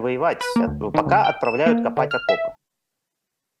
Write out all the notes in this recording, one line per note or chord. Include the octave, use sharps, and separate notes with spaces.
B4
A#3
D2
D#3
C#2
G5
E7
A#3
D3
F6
E5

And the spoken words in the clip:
воевать, от, пока отправляют копать окопы.